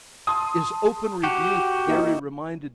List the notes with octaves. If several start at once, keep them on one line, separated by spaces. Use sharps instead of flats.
A5 C6 D#6
F#4 G4
A#3 D#4 E4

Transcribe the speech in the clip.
is open rebuke. Gary reminded